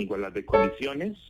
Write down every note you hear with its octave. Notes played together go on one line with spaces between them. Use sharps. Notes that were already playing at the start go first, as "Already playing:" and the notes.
A4 C#5